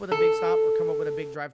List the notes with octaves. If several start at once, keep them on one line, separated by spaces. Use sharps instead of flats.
A4